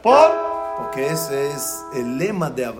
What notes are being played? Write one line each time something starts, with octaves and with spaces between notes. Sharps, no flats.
E4 G#4 G5